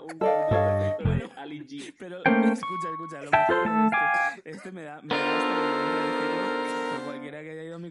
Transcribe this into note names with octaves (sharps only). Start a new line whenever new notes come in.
A4 D5 D#5 F5
G2 A4 C#5 F5
F1 F2
A3 A#3 C#4 C5 G5
C#6
E5 G5 A5
F4 A4 C5 C6
A3 A5 E6
F5 G5 G#5 D6
D#2 D#3 B3 D4 F4 A4 A#4 C5